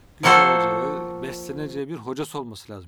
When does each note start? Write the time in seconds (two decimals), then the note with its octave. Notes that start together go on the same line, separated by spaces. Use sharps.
0.23 F3 A#3 F#4 A4 C5